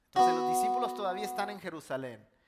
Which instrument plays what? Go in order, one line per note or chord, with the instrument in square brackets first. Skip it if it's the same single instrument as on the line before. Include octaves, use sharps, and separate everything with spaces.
[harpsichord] B3 F#4